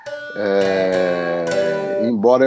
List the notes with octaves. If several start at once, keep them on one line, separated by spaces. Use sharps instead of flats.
D4
E3 A3
C4 F#4
G3 B4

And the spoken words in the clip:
É, embora